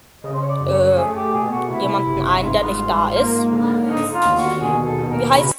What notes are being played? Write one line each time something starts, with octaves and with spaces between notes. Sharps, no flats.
C#3 D#5
C5
C#5
D5
F#2
C#5
A3 G#4
G4
B2 G#4
F#4
C3 E4
G1
E4
G#2 F4
G#2
A#3
D3
D3 D#4
F4
D#2
F#4
B2 G#4
A4
B2
A#4
C#3 B4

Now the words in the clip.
äh, jemanden ein, der nicht da ist. Manuel ist Mutti. Wie heißt